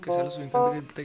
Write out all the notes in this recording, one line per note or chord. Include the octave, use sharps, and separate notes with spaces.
F3
B3